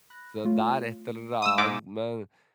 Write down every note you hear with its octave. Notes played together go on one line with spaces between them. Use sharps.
B5 F#6 A#6
A3 F4 C#5
G#3 E5 D#6 E6
G#2 D6